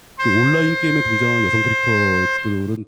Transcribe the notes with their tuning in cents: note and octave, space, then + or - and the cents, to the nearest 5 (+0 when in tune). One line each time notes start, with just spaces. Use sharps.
C5 +20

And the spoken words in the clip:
그 온라인 게임에 등장하는 여성 캐릭터들은